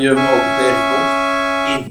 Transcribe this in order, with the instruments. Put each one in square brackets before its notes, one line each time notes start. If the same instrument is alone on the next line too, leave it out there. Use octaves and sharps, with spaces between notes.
[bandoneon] C#4 E5 G#5 C#6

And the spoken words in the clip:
je hem ook tegenkomt. In